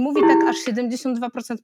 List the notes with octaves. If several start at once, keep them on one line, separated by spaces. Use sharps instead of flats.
E4 G4 G#4